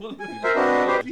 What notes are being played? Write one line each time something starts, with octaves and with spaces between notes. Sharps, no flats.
G#5
A#4 C5 E5
C4 D4 F#4 B4 D#5
G4 B4 C5